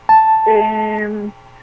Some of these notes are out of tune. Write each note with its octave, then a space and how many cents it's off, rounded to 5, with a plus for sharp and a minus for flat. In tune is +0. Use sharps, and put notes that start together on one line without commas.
A5 +0